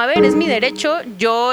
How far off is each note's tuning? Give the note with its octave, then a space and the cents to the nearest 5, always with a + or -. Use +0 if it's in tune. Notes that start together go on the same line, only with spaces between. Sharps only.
G3 +0 D#4 +0 G#4 +0